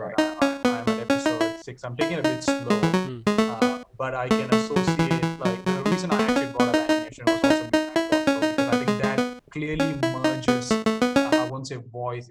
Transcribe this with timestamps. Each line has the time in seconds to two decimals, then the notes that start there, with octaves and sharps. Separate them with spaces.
0.18 D#4
0.42 C#4
0.65 B3
0.87 A3
1.10 C#4
1.26 D#4
1.41 E4
2.01 E4
2.24 D#4
2.48 C#4
2.70 G#3
2.83 E3
2.94 F#3
3.27 G#3
3.38 A3
3.62 B3
4.31 A3
4.53 A3
4.76 F#3
4.88 E3
4.99 E3
5.10 E3
5.22 E3
5.45 F#3
5.67 F#3
5.85 G#3
5.91 F#3
6.12 G#3
6.19 A3
6.29 B3
6.36 C#4
6.60 B3
6.74 D#4
6.90 D#4
7.27 E4
7.44 C#4
7.50 D#4
7.73 D#4
7.96 E4
8.12 D#4
8.27 C#4
8.42 D#4
8.58 C#4
8.72 B3
8.88 G#3
9.03 G#3
9.18 B3
9.80 C#4
10.03 E4
10.24 D#4
10.48 B3
10.71 A3
10.85 A3
11.02 B3
11.16 C#4
11.32 D#4